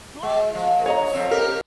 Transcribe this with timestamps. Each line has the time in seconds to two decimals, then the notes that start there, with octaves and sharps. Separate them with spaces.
0.23 G#3
0.55 F3
0.86 C#5 D#5 A#5
1.13 F2 C4
1.31 G4 A#4